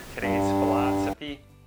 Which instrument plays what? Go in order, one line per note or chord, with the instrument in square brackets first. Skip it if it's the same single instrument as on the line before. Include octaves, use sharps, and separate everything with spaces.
[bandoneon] G2